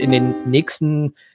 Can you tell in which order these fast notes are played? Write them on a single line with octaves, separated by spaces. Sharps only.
C4 D#4 G4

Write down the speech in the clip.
In den nächsten